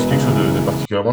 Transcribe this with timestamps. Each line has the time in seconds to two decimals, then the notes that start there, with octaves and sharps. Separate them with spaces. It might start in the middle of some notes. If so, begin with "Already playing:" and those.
Already playing: E1 E2 B4
0.11 C#3
0.27 E3